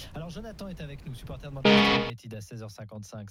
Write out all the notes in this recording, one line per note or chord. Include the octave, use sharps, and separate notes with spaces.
C#3 G#3 B3 A#4